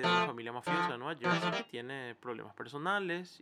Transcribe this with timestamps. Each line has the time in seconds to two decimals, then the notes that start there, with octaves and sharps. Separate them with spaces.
0.03 F3 A3
0.67 D3 F3
1.24 F3
1.31 E3 G3
1.42 F3 A3
1.52 G3 A#3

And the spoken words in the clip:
de una familia mafiosa de Nueva Jersey que tiene problemas personales